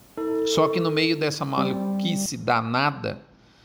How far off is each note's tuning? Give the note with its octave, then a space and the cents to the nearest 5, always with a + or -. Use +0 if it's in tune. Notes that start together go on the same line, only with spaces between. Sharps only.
E4 -45 A4 +25
G3 +0 C4 +0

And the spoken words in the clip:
Só que no meio dessa maluquice danada,